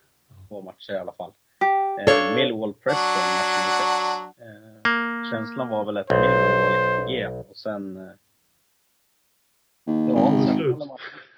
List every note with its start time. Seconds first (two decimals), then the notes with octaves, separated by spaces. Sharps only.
1.61 G4
2.07 D4 A4 C#5 F5
2.89 F#3 D4 F#5
4.85 A#3
6.10 B1 C5
9.87 D#2
10.15 G#1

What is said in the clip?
Två matcher i alla fall. Eh, Millwall-Preston, match nummer sex. Eh, känslan var väl att Millwall var lite på G och sen eh, Ja, sen faller, man,